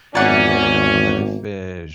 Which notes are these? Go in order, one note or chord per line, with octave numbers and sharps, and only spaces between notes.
G#1 B3 C#4 F4 D5 F#5